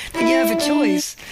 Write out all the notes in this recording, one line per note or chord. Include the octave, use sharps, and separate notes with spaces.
E4
D4